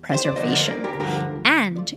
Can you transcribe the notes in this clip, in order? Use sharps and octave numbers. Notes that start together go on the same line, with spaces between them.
C5
D5
D2 D3 F3 C5 D#5
D#5
A#4 D5
A#4 D5
G4 A#4
G2 D3 F3 G4 A#4